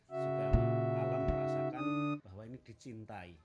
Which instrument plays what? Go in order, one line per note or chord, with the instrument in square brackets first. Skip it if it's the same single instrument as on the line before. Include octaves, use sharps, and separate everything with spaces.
[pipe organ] C#3 F#4 E5
[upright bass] A#2
D#4
[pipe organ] D3 D4 D#6